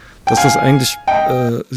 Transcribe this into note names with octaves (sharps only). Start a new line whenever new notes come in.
G5
F5 G#5
D#5 G5